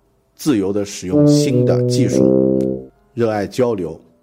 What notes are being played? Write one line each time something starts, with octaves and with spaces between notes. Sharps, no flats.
D3
B2
C2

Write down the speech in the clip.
自由的使用新的技术，热爱交流，